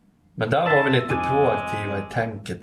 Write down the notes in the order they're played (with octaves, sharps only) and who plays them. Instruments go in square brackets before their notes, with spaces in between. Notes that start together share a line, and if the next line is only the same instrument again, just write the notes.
[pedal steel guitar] D5 E5 C6 [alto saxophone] A5 [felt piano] E6 A6
[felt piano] F2 [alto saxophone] G#3 [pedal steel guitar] G#5 D6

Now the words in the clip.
Men där var vi lite proaktiva i tänket.